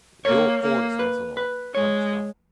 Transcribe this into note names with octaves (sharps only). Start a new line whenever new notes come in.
A#3 C#5
A#3
B4
B4
G#3 C#5